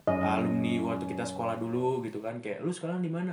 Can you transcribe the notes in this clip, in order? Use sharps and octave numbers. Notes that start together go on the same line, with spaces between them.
F#2 D#5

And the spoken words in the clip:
alumni waktu kita sekolah dulu gitu kan kayak lu sekarang di mana?